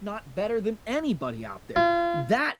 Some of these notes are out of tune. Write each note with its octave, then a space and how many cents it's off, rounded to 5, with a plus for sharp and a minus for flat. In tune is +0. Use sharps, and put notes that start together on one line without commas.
F4 -35